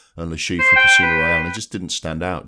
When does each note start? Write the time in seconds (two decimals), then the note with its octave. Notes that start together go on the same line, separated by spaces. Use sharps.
0.59 C5
0.76 G5
1.03 B4